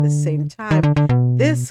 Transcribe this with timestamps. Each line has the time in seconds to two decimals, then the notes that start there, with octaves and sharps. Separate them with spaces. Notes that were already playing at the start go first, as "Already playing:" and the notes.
Already playing: D3
0.71 D#3
0.83 D3
0.96 D3
1.09 B2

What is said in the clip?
the same time, this